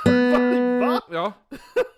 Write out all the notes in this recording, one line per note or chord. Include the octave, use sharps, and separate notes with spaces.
B3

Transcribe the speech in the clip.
Va? Va? Ja.